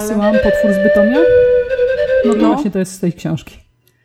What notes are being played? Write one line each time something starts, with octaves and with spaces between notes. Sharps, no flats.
D#5
C5
D5
B4
C5
B4
C5
D5
C5
G#4
D#4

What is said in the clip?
wysyłam, Potwór z Bytomia? No to no. właśnie to jest z tej książki.